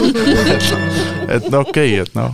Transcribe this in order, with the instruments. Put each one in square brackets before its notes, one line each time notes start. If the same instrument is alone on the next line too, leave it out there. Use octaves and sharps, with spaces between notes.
[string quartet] G2 E3 C#5 A6